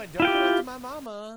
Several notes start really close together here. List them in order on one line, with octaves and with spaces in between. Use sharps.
E4 F4 G5 G4